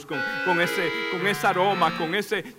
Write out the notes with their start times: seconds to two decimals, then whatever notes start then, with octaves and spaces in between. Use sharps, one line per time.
0.11 C#4 B4 C5
0.61 E4 G#4 A#4
1.17 D3
1.69 F3 A#3 C5 E6